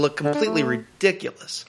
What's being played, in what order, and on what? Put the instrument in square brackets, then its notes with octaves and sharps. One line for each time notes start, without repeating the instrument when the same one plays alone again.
[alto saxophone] D3
D4
A3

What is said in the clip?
looked completely ridiculous.